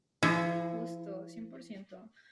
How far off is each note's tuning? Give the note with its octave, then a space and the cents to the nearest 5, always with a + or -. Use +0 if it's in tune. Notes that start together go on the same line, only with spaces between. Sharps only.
F3 -40 E4 +0 G#4 +0